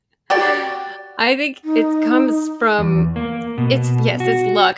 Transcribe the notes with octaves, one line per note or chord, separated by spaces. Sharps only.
F#4 G4 D5
D#4
E2
A#3
B2
F#4